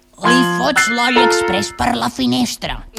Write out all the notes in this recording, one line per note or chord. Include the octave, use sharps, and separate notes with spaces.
F3 C6 G#6 F#7
E6 F#6 A6 C7
F4 A4 A#5